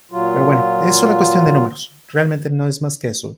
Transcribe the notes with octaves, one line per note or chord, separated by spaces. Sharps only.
A#2 F#3 F4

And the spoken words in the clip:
Pero bueno, es una cuestión de números. Realmente no es más que eso.